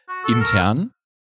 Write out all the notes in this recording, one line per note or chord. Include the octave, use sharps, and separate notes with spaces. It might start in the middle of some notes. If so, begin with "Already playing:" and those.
F#4
A4
A#4